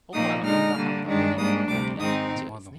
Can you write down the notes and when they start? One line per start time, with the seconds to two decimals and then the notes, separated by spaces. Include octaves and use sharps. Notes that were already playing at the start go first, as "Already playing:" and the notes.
0.13 A#2 F3 A#3 D#4 D#6
0.44 D3 G#3 D#4 F6
0.75 D3 G3 A#3
1.07 G2 D#3 G#3 D4
1.37 G#2 G3 A#3 D4 D#6
1.68 D2 C3 G3 D6
1.99 G#2 D#3 G#3 C4 D#4 D#6